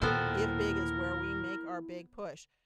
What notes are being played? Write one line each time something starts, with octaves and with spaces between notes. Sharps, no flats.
D#2 A#2 B3 E4 A4 A#4 C5 G5